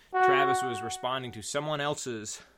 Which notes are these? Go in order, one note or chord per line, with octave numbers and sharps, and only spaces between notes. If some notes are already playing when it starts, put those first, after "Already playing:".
F#4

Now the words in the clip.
Travis was responding to someone else's